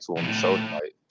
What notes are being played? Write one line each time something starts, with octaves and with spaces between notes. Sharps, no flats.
F2
B2
A2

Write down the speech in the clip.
to him and showed him like